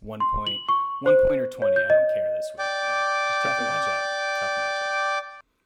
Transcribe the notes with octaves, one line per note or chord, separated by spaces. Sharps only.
C6
F#7
C#6
C5
C#5
G6
D#5
D5 G5 D6